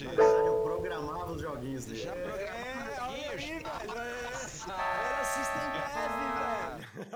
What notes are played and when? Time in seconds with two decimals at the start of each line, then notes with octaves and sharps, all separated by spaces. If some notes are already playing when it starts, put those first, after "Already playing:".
0.18 A4 B4 C#5 E5 A5 B5
3.96 F#6
4.78 C#5 D#5 E5 G5 A5
5.95 A#3 A4 E5 G#5 C6 D#6